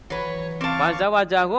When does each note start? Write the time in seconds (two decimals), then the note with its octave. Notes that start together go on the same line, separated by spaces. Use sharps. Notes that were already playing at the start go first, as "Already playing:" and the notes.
0.10 E3 F#3 B4 C#5
0.61 C4 F5 A5 C#6 D6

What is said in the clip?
Fazawajahu